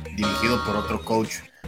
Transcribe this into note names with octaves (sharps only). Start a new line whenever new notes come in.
C#4 D#4